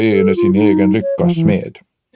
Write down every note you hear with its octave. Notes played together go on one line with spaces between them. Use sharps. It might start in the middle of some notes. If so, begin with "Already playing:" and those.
A4
F4
D#4
C#5
F3
E3